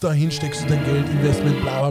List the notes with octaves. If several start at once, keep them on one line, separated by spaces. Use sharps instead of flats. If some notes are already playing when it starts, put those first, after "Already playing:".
D3 G#5 G#6 C7
E2 D#3 A#3 D4 E4 F6
F#3 G3 D4 E4 G#4 A#4
B5 C6 D6 E6 F6